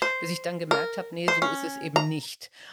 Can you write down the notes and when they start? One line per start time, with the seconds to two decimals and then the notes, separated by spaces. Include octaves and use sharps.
0.02 C5
0.71 A#4
1.28 C5
1.42 C#4
1.96 A#5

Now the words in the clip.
bis ich dann gemerkt habe, nee, so ist es eben nicht.